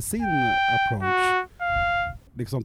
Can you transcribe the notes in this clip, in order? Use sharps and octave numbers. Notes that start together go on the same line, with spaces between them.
G5
F#4
F5